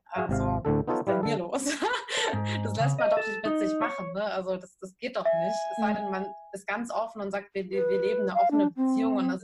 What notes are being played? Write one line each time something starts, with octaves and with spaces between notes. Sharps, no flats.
F#4 G#4 E5 F5
G#1 C3 F5
D2 A2 D3 A4
B3 D#4 F4 A4 C#5
G3 E4 G4 B4 F5
D3 A4
A4
G#2
C#3
D#5
A4
D#4
C#5
E5 G#5
B4
F5
D4
C4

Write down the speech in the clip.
also was denn hier los? das lässt man doch nicht witzig machen, ne? Also das, das geht doch nicht. Es sei mhm. denn, man ist ganz offen und sagt, wir, wir leben eine offene Beziehung und das